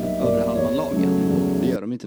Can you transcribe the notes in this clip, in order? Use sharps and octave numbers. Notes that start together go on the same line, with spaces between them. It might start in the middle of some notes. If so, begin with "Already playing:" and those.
Already playing: B1 B2 G3 A#3 D#5 E5
B2 G3 A#3 D5
E2 C#5
C#3 F#3 A3
E2